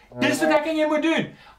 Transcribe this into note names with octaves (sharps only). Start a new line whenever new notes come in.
B2
D#3